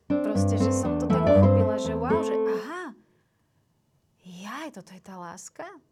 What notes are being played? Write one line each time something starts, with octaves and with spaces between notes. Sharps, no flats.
C4 D4
G2 D4
A3 C4
E2 D4
E3 A3 E4
D4 D5
G2
C4 C5
A3
E2
A3 C4 A4